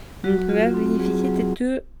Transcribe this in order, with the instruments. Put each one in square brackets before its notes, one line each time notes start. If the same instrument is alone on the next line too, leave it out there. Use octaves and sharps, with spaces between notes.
[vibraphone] F#3 F#4
F4
C4
F#3 G#4
F#3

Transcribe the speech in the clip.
vous ne pouvez pas bénéficier de cette